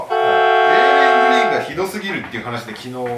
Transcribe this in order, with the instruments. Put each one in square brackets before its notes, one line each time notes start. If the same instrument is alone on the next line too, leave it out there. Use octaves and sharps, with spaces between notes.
[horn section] F#4 A4 E5 F5 G5 G#5